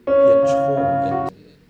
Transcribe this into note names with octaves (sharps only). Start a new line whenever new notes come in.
C#4
C#3
C#3
F#4